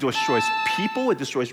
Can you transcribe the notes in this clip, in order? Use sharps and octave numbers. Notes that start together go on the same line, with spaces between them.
A5 E6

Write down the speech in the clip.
destroys people, it destroys